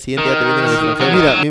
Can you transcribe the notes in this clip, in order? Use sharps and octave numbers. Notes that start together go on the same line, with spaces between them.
D#3
F#3
D#3
F#3